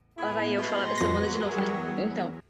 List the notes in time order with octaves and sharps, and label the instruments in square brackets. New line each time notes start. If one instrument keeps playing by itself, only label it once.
[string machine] A2 B3 [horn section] E4 G#4
[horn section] B2 G#3 C6 [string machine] B4 A#6
[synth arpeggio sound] F2 A#6 [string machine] F#4
[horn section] F#3 [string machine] G#4 A#4 E5
[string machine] E2 [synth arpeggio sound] G3